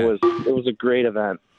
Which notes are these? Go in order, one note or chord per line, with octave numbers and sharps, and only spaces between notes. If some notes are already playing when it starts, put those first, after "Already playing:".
F4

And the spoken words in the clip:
it was it was a great event.